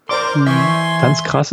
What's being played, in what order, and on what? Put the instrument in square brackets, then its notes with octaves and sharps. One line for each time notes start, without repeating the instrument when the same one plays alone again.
[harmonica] A#4 [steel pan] C5 D5 D6 [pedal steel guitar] C6
[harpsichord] E3 G5 [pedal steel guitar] E5 C#6 [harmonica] G#5 C6